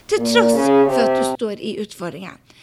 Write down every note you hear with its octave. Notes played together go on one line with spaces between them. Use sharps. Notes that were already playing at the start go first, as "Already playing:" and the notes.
A#2
C#3
C3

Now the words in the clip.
Til tross for at du står i utfordringer.